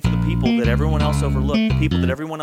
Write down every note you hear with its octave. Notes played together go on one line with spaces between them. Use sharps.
A#1
A#3
C#2
C#2
A3
C2
F2